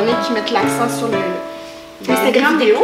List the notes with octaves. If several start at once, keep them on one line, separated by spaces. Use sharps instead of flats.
C#4 E4
C#3 A4
E4 D5
A3 A4 F#5 G5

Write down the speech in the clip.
donné qu'ils mettent l'accent sur le. les Instagram n'est vidéos.